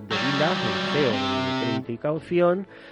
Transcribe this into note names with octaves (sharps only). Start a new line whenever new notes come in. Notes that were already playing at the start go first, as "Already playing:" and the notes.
F#3 G3
C3